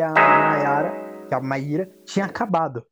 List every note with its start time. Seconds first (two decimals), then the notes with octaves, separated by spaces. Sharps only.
0.16 F#3 G#3 C#4 D#4 B4 E5